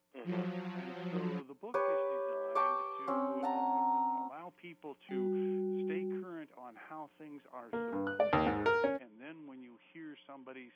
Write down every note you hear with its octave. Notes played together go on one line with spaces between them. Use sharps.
F3 F#3
G4 B4 C#5
G5 A5 C#6 D6
C4 C#4
F#5 A5 A#5
G3 F#4
A#3
G2
F#6
D5
D#2
G#2
A#4
C#4